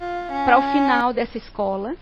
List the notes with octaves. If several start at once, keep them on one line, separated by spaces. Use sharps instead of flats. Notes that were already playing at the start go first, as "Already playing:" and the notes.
Already playing: F4
C#4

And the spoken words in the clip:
para o final dessa escola